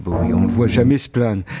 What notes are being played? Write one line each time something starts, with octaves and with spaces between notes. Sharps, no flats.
A1 F#2 A#2